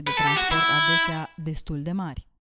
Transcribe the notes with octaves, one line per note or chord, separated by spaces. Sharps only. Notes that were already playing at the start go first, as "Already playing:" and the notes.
B4
A4
G4
F#4
E4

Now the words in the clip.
de transport adesea destul de mari,